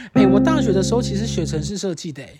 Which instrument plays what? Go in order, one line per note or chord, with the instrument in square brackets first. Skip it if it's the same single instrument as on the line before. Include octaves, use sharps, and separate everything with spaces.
[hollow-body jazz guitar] C#2 C4